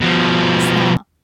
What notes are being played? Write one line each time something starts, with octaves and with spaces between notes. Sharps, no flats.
B2 F3